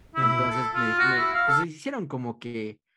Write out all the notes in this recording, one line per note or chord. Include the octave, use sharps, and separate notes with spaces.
E4
A4
F4
F#4
E4
F5
A4